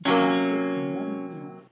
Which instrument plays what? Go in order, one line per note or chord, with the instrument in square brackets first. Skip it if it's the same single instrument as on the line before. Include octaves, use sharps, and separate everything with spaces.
[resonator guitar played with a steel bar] C3 F#3 A#3 [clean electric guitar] C#4